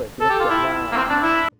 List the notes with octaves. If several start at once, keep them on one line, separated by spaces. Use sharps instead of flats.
A4
G4
F4
E4
A#3
C4
D4
E4